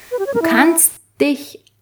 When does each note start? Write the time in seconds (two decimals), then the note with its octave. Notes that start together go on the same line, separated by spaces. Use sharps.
0.11 B4
0.19 G4
0.27 C#5
0.34 A#4
0.42 E4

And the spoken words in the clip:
Du kannst dich